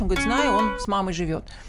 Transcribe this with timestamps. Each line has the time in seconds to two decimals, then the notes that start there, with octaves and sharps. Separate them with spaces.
0.16 C#4
0.38 B4
0.59 C#4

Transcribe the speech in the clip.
Он говорит, знаю, он с мамой живет.